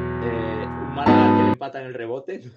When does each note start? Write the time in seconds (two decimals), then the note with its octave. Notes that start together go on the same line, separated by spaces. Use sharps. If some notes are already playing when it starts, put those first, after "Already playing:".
Already playing: E2 B2 F#3
1.06 G#2 F#3 B3 D#4 A5